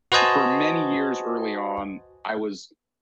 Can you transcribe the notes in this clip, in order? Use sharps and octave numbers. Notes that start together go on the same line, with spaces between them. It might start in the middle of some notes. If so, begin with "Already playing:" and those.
F#4 B4 C5 D#5 G#5 A5